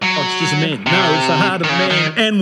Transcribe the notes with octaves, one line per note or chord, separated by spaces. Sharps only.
F#3
C3
D#3
C#3
D#3